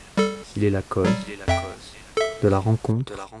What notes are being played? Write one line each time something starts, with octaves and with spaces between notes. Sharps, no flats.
G3 A4
F#3 G3
F2 E5 G5
A4 E5